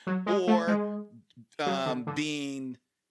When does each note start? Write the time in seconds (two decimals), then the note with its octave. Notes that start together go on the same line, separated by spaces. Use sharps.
0.07 F#3
0.26 G#3
0.47 A3
0.67 G#3
1.66 F#3
1.86 D3
2.07 D3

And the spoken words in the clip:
or um, being